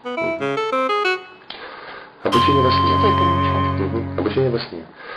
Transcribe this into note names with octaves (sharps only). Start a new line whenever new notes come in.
B3
E4
C#3
A4
C4
G#4
F#4
F#2 C#3 C6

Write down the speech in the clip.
Угу. Обучение во сне. Степень участия. Угу. Обучение во сне.